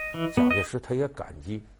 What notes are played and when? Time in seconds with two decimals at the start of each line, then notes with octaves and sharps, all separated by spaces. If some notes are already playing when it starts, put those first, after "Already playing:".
Already playing: D#5
0.14 E3
0.37 B3
0.51 D#5